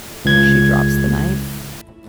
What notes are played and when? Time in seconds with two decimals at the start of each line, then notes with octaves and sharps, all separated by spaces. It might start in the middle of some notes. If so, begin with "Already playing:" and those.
0.25 C#2 G#6